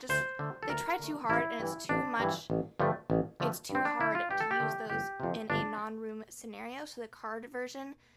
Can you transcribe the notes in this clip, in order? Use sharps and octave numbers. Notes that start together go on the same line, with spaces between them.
D2 C5
D3 A3
A4
D2 A#4
D3 A3
A1 E4
G2 E3
A1 D4
G2 E3
A1
G2 D3 F3 A3
A1
G2 D3 F3 A3
G2
C4
D4
D3 A3 E4
F4
G2 G4
A4
G4
D3 A3
G1 G4
F2 C3
G1 D4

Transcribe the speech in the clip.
Just they try too hard and it's too much. It's too hard to use those in a non-room scenario. So the card version